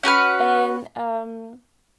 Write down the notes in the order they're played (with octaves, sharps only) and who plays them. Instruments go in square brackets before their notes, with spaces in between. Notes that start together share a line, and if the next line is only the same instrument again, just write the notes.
[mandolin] C#4 F#4 B4 F6